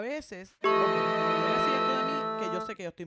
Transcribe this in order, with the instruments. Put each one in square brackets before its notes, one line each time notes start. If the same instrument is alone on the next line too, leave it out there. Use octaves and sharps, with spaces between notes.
[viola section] E3 F3 D#5 [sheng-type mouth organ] A3 [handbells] G4 C#6 [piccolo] E6